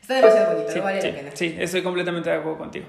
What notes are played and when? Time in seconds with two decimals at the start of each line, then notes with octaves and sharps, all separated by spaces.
0.23 A4 B4 E5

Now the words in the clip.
Está demasiado bonito, no vale la pena. Sí, estoy completamente de acuerdo contigo.